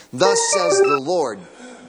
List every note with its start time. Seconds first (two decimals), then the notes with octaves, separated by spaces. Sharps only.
0.25 A#4
0.38 A#5
0.52 D5
0.72 G4
0.84 E6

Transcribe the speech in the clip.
Thus says the Lord.